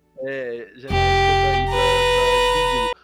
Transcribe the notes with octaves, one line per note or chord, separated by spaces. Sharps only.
F1 G4
B4 A#5